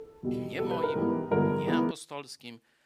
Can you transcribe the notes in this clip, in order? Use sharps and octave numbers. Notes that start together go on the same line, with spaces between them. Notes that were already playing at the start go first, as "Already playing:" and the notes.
Already playing: A4
E2 B2 G3 B3
B2 G3 B3 A4
B4
A#4
G#2 E3 G3 B3
G2 D3 F3 G#3 B3 A#4
E3 G#3 B3